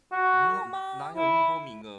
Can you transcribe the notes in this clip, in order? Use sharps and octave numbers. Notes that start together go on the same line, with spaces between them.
F#4
E4